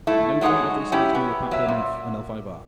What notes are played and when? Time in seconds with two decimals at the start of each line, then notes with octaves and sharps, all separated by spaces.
0.07 A3 E4
0.41 F#3 G#3 D#4 C#5 F#5
0.92 C#4 E4 G4
1.15 B3
1.51 F#3 E5
1.68 A#2